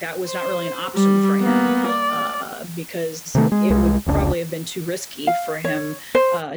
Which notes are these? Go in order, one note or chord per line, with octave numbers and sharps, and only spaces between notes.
C5
G3
A#3 B3
D5
C3 D#3 A3
G#3
C2 G#3
F1 C#2 B2 D4
F5
C#5
C5